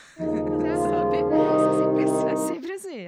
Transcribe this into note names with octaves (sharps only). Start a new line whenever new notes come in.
D#2 C#3 F3 D#4
F4
C2 C3 D#3 D#4
D#4